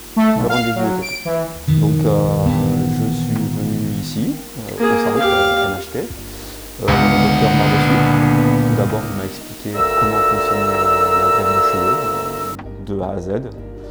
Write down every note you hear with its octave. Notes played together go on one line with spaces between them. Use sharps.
A3
B1
F5
F#3
D7
E3
F2 B2 D#3
A#2 E3 B3
A#3 G#4
G4 F5
C#2 A#2 D3 B3 F#5
D2 A#2 A#5 E6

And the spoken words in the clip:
Le rendez-vous était pris. Donc euh, je suis venu ici, euh, au centre euh, NHT. Le docteur m'a reçu. Tout d'abord, il m'a expliqué comment fonctionnait la greffe de cheveux de A à Z.